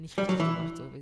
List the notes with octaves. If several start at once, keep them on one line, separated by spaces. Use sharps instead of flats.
G3
F#3
E3